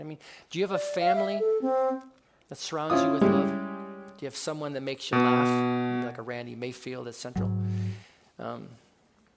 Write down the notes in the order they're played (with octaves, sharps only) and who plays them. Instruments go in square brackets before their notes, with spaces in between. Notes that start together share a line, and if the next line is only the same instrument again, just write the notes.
[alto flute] D5
F5
E5
A4
C4
[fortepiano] C#4 E4 F4 D#6
G3 G#3 C#4 E4 G4
[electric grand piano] B2
[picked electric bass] G#2 F#3